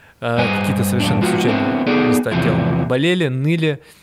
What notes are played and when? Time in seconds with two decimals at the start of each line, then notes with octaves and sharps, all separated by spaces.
0.38 G2 B4 C5 D#5 G#5
1.00 E2 G2 A#2 D4
1.22 F3 G#3 B3 D#4 F4 F#4
1.47 B3 C4 D4 E4 A#4 C5
1.87 B3 D#4 G#4 A4 D5
2.32 E2 C3 E3 F3 E4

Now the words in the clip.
э, какие-то совершенно случайные места тела болели, ныли.